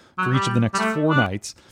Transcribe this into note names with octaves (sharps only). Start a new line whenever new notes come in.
F#3
G3
G3
A3
D4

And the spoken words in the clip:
for each of the next four nights,